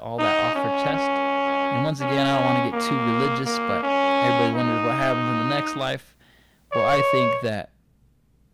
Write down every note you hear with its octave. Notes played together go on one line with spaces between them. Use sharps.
D#4
C#4
C#4
C#4
A#3
A#3
C#4
D#4
C#5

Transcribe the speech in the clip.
all that off her chest. And once again, I don't want to get too religious, but everybody wonders what happens in the next life. Well, I think that